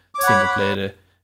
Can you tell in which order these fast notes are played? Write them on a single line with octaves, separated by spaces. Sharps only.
D6 C#5 F#5 B5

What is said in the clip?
single player